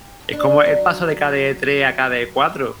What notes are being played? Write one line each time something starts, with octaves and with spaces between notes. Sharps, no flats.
D4
F#3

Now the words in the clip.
Es como el paso de KDE 3 a KDE 4.